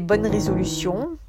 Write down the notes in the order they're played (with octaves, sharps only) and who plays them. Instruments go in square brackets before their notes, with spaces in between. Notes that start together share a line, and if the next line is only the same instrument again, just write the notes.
[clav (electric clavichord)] A1 [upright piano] E3
[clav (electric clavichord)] A1 [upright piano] D#3
[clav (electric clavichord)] A1 [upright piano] E3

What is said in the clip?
bonnes résolutions,